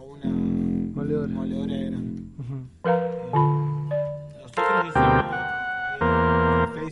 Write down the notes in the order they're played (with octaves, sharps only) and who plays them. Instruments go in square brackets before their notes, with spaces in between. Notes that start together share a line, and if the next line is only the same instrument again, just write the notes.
[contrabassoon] F1
F1
[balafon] F3 A#4 B4 F5 A#5
D3 F4 B5
D5
[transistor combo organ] A4 A#4 C5 F5
D2 B2 C4 G4 A#4 G5
F#5
E2 A#3 A#4 C5